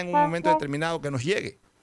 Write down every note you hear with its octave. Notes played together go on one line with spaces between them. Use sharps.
D4
D#4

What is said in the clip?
en un momento determinado que nos llegue.